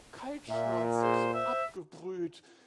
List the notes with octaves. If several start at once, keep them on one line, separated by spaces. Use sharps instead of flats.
A#2 E5
G#4 C5
C5 E5